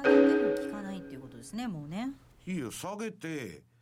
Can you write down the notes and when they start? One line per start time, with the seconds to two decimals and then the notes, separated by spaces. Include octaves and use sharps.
0.04 C#4 D#4 G#4 B4 C#5